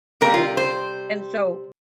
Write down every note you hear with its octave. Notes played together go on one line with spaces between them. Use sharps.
C3 G3 A#4
F4
C5